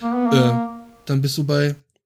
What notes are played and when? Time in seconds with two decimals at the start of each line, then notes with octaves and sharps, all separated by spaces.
0.02 A#3
0.15 B3
0.27 A#3